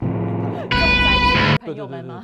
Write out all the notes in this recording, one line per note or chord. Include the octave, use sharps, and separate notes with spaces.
A2 C3 F3
D1 G1 C2 B4
D2 G#2